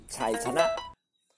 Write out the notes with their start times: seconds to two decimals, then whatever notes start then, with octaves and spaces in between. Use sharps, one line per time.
0.20 B5
0.34 A#3
0.45 F#4
0.59 E5
0.77 B5